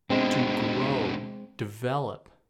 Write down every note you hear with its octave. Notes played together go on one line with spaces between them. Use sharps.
B2 D3 G#3 C4